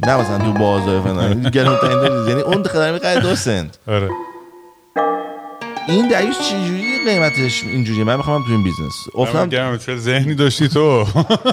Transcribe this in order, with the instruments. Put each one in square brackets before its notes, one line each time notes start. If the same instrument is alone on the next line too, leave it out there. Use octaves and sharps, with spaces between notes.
[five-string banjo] G#5
F4
E4
G#5
A#3
[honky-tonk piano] C#5 D6 D#6
[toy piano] F4 A5
D4 A#4 D#5 F5 G#5 D6
[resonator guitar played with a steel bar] A#3
G5
B4
G5
F#4
D4
[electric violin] A#3 C#7
C#6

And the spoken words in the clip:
نه مثلا تو بازار فلان. گرونترین چیز. یعنی اون خدمت می‌خره 2 سنت. آره. این دیوث چجوری قیمتش اینجوریه؟ من می‌خوام تو این business. افتادم چه ذهنی داشتی تو؟